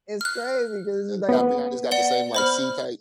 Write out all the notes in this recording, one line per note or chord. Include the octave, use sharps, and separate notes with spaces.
F6 F#6
B3
D5 F#5 G7
C5 B5 F6